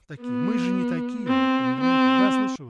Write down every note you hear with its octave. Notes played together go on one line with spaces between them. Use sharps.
B3
C4
C4